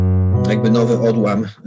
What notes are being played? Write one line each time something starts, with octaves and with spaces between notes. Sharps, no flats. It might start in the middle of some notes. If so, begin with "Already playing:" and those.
Already playing: F#2
B2